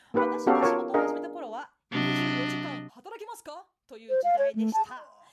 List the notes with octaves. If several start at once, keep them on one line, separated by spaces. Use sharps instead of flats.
A#3 D#4 G4 B4
B3 C#4 F#4 G4 A4 F5
F4 A#4 C#5 A5
D4 G#4 A#4 D#5 F5
C3 F#3 D4 D#5
C5
F5
C#5
A3
A5